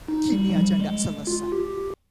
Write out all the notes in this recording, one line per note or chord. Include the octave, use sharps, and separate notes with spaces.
D#4
G3
F3
G3
G#3
F4
G4